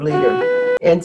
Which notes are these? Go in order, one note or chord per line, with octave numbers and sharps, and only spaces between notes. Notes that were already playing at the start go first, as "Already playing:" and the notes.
F#4
B4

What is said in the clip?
leader. And